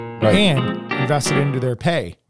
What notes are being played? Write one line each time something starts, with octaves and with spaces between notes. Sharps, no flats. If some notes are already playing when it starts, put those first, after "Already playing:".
Already playing: A#2
F3 G#3 C4
F3 G#3 C4
F#3 A#3 D4 G4
B2 F#3 A#3 D4 G4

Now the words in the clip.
right and invested into their pay.